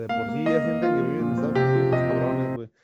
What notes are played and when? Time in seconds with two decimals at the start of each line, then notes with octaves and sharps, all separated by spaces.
0.09 A#3 F5
0.28 A#3
0.46 A#3 D#5
0.64 A#3
0.83 F3 F4
1.01 F3
1.19 A#2
1.38 C4
1.55 C3 G4
1.75 F3
1.92 C3 D#5
2.10 C3
2.29 C4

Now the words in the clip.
De por sí ya sienten que viven en Estados Unidos los cabrones, güey.